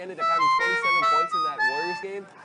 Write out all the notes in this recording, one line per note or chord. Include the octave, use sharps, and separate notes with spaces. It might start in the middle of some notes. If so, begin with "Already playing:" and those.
E5
C6
A#4
C#6
E5
D#6
A5